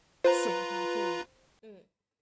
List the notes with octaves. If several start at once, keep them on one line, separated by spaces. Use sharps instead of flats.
F4 B4 C5 A#5